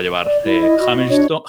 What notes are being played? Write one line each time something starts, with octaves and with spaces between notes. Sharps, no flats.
D5
E4
D#5
F#4
D4 C#5